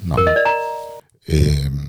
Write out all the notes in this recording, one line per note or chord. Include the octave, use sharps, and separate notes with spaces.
A#4
D#5
D5
A#5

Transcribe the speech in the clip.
نعم.